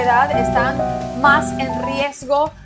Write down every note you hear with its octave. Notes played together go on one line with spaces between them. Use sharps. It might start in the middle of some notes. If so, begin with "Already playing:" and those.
Already playing: F#2 D#3 G3 F#5 A5
F#5 A5
C2 B2 F#3 E5 G5
C5 E5
D#5 F#5
E2 B2 G3 E5 G5
A5
B5